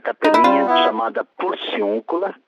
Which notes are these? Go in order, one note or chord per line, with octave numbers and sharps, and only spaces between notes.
D#4
E4
G3 F4
B3 E4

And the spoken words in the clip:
capelinha chamada Porciúncula,